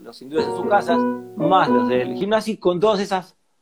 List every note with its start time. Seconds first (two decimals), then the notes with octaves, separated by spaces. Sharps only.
0.37 A#2 F#3 A#3 A#4
0.63 A#3 A#4
0.88 B3 B4
1.40 D4 D5
1.66 B3 B4
1.92 B2 F#3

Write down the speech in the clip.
hindúes en sus casas, más los del gimnasio, con todas esas